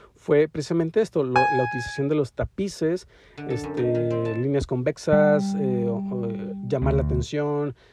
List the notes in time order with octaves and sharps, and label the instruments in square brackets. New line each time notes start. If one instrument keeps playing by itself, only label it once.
[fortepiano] G#5
[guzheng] D3
A4
F#2
D#4
D#3
C4
A5
[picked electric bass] G3
D2